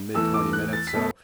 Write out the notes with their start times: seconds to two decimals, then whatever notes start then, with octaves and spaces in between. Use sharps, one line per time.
0.14 E2 E3 A3 E6
0.34 D6
0.53 F#6
0.73 A6
0.87 B6
0.93 B2 A3